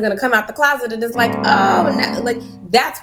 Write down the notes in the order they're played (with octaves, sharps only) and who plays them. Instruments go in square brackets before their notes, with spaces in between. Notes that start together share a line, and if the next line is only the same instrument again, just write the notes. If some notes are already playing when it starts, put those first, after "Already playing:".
[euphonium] D2 [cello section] A2 G3 A#3 [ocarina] C4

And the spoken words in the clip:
gonna come out the closet. And it's like oh no, like that's